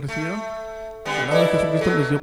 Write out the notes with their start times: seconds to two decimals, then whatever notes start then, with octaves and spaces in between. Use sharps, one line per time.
0.08 A3
1.05 D3 G3 B3
1.31 E4 A4 B4 D5 D#5
1.81 F#3 A4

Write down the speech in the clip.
recibieron, hablando de Jesucristo, les dio